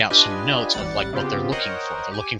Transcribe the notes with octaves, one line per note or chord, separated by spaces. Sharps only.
D4 F4 G4 B4 D#5 G#5
A1 G3 F#5 A6 C#7
C#3 B3 C4 F4 G4
A#4 C5 C#5 D#5 F#5 G5
G4 G#5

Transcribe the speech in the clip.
out some notes of like what they're looking for. They're looking